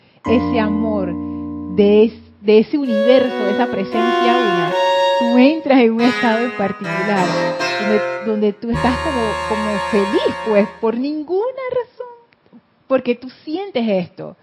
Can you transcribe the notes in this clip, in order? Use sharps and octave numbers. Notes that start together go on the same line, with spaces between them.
F2 A#3 D4 B5 C6
C#5
B3 F#4
F4 F#4
C#5 A#5
G#3 B3
E3 G3
E2 G2 C4
C3 F4 C5
D#2 F3 C#5 A#5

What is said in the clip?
ese amor de, ese universo, esa presencia una, tú entras en un estado en particular donde, donde tú estás como, como feliz, pues, por ninguna razón, porque tú sientes esto.